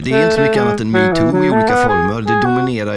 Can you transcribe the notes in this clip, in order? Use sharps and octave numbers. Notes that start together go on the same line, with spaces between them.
A3
A3
G#3
F#3
E3
F#3
A3
B3
G#4
G#4
F#4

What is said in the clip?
det är inte så mycket annat än metoo i olika former. Det dominerar